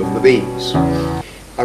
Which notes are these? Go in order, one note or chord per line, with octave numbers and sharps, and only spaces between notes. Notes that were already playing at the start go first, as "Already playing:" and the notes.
Already playing: B2 G3 C#4
E2 C#3 E3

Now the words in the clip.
of the Bees. I